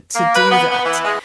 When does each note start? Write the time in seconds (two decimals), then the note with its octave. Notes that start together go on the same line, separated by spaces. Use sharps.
0.15 A#3
0.36 B4
0.51 B3
0.71 B3
0.85 E3
1.05 G#3